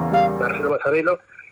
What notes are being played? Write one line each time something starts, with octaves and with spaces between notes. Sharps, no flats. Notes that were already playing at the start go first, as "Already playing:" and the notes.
Already playing: E2 C#3 A#3
G3 F5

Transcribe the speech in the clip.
Marcelo Mazzarello,